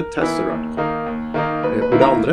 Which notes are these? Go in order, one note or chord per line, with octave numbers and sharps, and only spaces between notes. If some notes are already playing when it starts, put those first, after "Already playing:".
Already playing: A#4
E3 B3 E4
D#2
D#3 A#3 D#4
D#2
D#3 A#3 D#4
D#2 B4
B4
D#3 A#3 E4
A#5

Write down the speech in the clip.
är Tesseract. Eh, och det andra